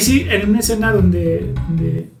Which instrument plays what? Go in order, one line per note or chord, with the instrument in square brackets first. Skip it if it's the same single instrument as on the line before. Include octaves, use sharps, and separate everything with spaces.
[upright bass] F2
G3
E4
C3
F2
A2
C3
C#4
C3